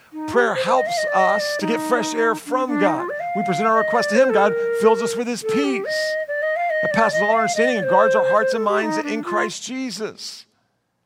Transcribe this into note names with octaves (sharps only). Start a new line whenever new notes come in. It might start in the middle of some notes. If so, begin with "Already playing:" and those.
D#4
G4
C5
C5
D#5
F5
D#5
D5
D#5
D5
D#4
D4
D4
D#4
F4
D5
F5
D#5
D5
C5
A4
A#4
A4
G4
D#5
D5
D#5
F5
D#5
D5
D#5
F5
D#5
D5
C5
C5
A4
G4
D#4
D4
F4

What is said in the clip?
Prayer helps us to get fresh air from God. We present our request to Him. God fills us with His peace that passes all our understanding and guards our hearts and minds in Christ Jesus.